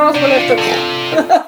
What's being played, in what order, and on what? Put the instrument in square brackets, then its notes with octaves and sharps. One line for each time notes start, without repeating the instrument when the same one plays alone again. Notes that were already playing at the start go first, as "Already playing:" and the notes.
Already playing: [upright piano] C4 D4
[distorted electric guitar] C3 [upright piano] D4
[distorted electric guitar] D3
[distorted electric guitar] C3 [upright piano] F4
[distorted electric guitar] C3 [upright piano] A4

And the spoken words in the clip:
Halsbelegde.